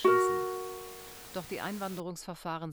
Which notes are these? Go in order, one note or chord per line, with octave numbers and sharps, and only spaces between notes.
F#4 A#4